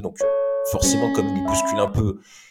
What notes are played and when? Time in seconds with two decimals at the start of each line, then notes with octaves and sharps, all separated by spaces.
0.21 A4 C#5
0.83 C#4
1.45 E5 B5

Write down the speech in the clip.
Donc forcément, comme il bouscule un peu,